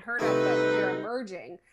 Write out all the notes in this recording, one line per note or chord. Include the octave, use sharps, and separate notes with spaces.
C2 C3 A3 B3 D#4 B4